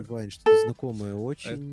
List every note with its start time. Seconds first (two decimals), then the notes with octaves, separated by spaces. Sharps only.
0.46 A4